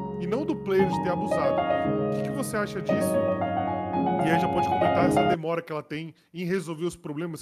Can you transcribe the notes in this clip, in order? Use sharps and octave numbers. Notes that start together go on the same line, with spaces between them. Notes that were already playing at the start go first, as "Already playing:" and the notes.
Already playing: C#2 C#3 F#3 A#5
F1 D#2 D#3 F#3 G#5
A#5
G#5
D#5
C#5
F5
D#5
D#2 C#3 G#3
G#1 F#2 D#3 F#3 D#5
C#5
C#5
D#5
F5
F#5
G#5
F#1 F#2 F3 G#3 G#5
F#5
F5
G#5
G#5
F#5
D#5
F5
D#2 C#3 G#3 D#5
F5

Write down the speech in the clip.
e não do player de ter abusado. O que, que você acha disso? E aí já pode comentar essa demora que ela tem em resolver os problemas.